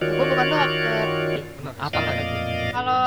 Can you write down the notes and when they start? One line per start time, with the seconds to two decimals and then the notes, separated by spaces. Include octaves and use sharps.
0.01 D#3 F4 F#4 C#5 D5
1.93 F2 A#2 D5 D#5 F5